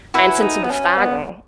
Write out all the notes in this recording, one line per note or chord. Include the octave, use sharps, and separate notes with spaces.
E4 F#4 B4 E5 G#5
D#4
B3
C#4
B3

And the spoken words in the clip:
einzeln zu befragen.